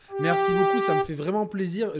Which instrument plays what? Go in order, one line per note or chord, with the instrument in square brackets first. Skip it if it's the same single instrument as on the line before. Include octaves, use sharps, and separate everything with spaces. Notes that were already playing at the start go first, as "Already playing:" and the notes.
[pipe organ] G4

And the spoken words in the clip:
Merci beaucoup, ça me fait vraiment plaisir.